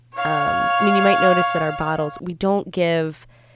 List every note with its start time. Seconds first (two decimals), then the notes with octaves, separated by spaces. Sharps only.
0.14 C#5 F5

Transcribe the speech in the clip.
Um, I mean, you might notice that our bottles we don't give